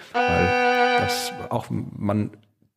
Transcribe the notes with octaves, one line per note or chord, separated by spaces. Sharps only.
B3 G5